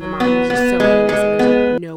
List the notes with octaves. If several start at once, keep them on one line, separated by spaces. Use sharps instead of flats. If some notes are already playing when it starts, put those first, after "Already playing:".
Already playing: F#3
B3
B3
G#3
G#3
B3